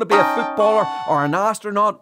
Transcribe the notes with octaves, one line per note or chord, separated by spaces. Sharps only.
C#4 D#4 D#5 G5 A5 C#6 D#6 F6
F#5 A5 C#6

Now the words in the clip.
to be a footballer or an astronaut